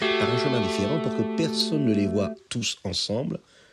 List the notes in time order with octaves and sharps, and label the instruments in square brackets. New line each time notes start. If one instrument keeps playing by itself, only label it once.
[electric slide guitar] A3 [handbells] F#4 G4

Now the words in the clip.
par un chemin différent pour que personne ne les voie tous ensemble